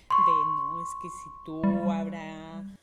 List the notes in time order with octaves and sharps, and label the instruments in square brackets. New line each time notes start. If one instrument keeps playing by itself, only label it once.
[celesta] C6 C#6
[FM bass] G3